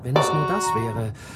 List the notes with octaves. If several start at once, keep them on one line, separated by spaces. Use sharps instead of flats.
F#4 D5 A#5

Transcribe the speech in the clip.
Wenn es nur das wäre.